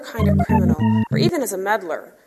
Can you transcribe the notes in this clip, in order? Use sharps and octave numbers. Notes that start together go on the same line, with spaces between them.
F2 D3 G3 C6
D#5
F5
F2 D3 G3 A#3 A5
A2 A3 A#5
C3 D#3 A3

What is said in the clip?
kind of criminal, or even as a meddler.